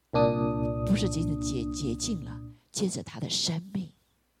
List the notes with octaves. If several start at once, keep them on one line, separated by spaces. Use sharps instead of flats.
C2 A#2 D4 D#6